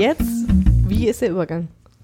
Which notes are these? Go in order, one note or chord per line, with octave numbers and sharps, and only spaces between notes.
A#3
D#2 F#3
A#1
F2 D#4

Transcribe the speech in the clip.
jetzt, wie ist der Übergang?